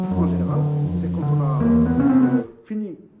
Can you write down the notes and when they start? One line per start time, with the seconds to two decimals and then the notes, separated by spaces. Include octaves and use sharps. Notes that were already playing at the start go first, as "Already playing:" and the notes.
Already playing: F#3
0.11 F2
0.49 D3
0.85 F2
1.22 D3
1.60 E2 A#3
1.86 B3
1.98 C3 C#4
2.09 C4
2.23 B3